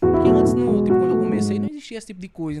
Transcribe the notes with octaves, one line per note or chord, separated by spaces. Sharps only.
E2 F#4
E4
B2 F#3 A3 F#4
B2
G#3
B2 F#4
F#3 A3
G#2